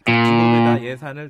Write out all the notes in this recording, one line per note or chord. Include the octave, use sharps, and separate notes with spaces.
A#2